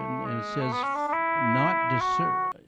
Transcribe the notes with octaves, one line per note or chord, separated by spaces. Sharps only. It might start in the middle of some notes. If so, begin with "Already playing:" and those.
Already playing: A3
G#3
A3
B3
C#4
D4
D4
E4
F#4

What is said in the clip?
And, and it says, not, discer-